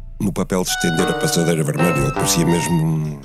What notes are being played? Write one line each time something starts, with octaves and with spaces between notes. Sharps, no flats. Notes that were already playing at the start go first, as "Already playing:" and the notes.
F#5
D3 D#3
A1 C4 A#5 E6
G2 G4
A#5